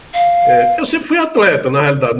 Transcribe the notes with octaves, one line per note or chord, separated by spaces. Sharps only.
F5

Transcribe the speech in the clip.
É, eu sempre fui atleta, na realidade.